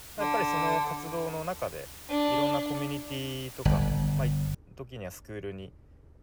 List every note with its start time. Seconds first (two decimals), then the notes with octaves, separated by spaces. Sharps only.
0.19 D3
2.10 D4
3.65 G1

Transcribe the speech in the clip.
やっぱりその活動の中でいろんなコミュニティとか、まあ、時にはスクールに